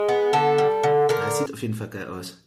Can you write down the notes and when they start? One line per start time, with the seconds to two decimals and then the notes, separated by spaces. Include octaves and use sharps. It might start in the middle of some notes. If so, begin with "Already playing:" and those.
Already playing: G#3 G#4
0.09 B3
0.33 D3 A4
0.58 G3
0.83 D3
1.09 D3 A#4